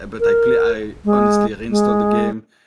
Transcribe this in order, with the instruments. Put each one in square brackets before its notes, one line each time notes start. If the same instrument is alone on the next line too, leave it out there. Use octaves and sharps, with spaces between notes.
[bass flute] A#4
G#3
G#3